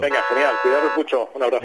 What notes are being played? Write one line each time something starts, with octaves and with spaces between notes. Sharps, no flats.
B4 C#5 A5 E6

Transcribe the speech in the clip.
Venga, genial, cuidaros mucho, un abrazo.